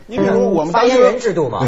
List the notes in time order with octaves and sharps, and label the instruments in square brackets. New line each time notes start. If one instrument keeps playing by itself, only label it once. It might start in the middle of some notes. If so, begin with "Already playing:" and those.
[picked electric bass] G3